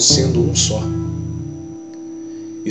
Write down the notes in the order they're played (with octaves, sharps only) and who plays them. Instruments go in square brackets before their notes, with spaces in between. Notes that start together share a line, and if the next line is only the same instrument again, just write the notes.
[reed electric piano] F2 A#2 D3 E3